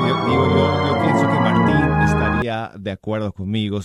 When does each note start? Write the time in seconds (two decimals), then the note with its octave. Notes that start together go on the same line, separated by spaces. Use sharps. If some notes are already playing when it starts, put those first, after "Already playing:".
Already playing: G#2 E3 G3 C#6
0.25 F#2 D3 F#3 A#3 C6
0.93 A2 F3 A#3 C#4 B5
1.61 D#2 D#3 G#3 G#5